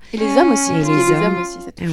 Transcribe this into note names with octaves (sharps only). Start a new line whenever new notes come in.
C#4
F4